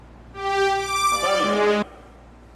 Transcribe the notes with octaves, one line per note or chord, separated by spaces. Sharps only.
G4
D6
D5
G#3